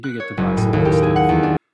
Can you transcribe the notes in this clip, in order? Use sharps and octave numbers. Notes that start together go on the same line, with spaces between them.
F#6
C#5
F#1
A2
D#2
G4
G#4
F#5
E2
D4